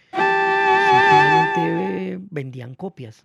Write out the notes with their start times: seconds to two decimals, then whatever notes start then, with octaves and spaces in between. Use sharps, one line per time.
0.15 G4 A5